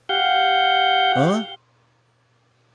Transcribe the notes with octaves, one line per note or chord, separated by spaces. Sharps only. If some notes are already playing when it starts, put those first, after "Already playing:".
G4 F5 F#5 G6